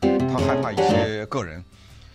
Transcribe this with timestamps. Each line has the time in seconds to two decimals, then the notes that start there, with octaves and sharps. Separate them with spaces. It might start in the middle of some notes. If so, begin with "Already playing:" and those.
0.02 G3 B3 C4 F4 G4
0.20 C3
0.38 A2 C3 D#3 C#4 G#4
0.63 A2
0.77 F#3 G3 D4 G4 F#5 G#5
0.89 G2 F#3 A#3 D4 D#4 F4